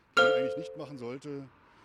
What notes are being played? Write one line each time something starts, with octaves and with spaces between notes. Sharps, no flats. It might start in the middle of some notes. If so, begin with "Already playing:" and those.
A4 C5 F5 F6